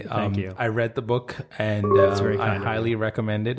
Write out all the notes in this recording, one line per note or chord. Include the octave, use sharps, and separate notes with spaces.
G#4
G4
D5